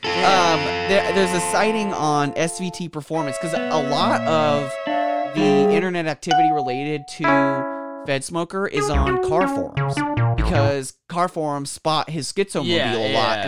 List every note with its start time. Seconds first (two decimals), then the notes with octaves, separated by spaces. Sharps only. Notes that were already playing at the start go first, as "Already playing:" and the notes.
0.04 F4 A4
3.13 C#5 E5
3.56 B3
4.00 A#2
4.87 D4 F5
5.37 G3 F4 G4 G#4
6.31 F#5
7.24 C#4 E4
8.77 G#4
8.94 C2
9.07 F#4
9.41 C#4
9.77 C#3
9.97 D4
10.17 A#2
10.38 A1
10.55 A2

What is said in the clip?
Damn. Um, there, there's a sighting on SVT Performance because a lot of the internet activity related to Fed Smoker is on car forums. Because car forums spot his schizomobile Yeah, a lot, yeah.